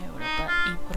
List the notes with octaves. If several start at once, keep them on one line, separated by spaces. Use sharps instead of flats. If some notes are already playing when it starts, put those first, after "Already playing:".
D#4
F4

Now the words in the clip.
Europa. Y por